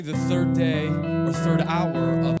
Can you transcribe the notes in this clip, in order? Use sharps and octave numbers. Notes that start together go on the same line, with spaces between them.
F#2 C3 E3 C4
F#2 D3 E3 D4
E3 E4
E2 D3 E3 F#3 E4
E3 E4
E2 B2 E3 F#3 E4